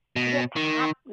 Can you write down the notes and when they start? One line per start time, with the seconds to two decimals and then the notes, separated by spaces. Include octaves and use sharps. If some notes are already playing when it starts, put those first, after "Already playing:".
0.16 B2
0.56 D#3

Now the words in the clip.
그게 다